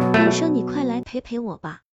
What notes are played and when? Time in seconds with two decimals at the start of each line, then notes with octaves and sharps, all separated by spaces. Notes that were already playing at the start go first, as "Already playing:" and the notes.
Already playing: B2 F#3
0.14 A3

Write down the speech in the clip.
更生，你快来陪陪我吧。